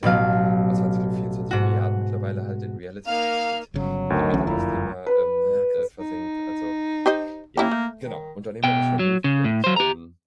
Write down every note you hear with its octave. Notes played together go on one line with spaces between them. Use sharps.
A1 B2 F#3 F5
G#2 F#4
A#3 D#4 F5 F6
G1 C#3 F#3
D2 D#3
B1 F#2 A2 E3 C#4
F#1 F2 A#2 E4 A#5
B4
D#4
G4 C5 D#5
A#3 C#4 E4 G4
A3
D#3
B2 G5
F#3
C#3
A2
F#3 C5
G4 A#5